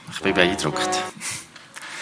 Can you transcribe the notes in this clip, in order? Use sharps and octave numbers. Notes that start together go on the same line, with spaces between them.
D#2
G#2 F#3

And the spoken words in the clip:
Ich bin beeindruckt.